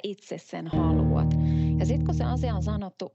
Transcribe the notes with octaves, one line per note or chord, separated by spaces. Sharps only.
D#2 A#2 D#3